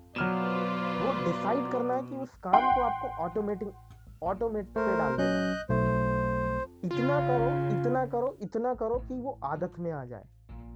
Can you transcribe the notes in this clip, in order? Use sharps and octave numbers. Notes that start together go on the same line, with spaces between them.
B2 F#3 F4 B4 C5 D5 F6 E7
F#5 G5 C6
A3 A#4 C5
F#3 C#4 D#5 F#6 G6
B1 A3 C5
C#3 F4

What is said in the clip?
वो डिसाइड करना है कि उस काम को आपको ऑटोमेटिक ऑटोमेट पे डाल देना है। इतना करो इतना करो इतना करो कि वो आदत में आ जाए।